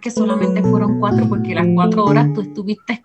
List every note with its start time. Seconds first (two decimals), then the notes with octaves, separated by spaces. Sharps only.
0.17 A3 B4
0.30 C#5
0.41 F#3 B4
0.64 B2 A4
0.88 B2
1.11 A2 F#4
1.36 A2
1.59 F3
1.83 A3
2.07 D3 G#4